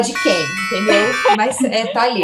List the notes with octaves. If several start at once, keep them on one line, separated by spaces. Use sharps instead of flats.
C#6 F#6 A#6 B6 D7
E7
E6 B6 C#7
D#6 A6 D#7
D6 F#6 G6 A#6 D7